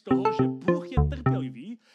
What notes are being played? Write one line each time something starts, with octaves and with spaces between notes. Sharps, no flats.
C3
A4
C3
F3
D2
C3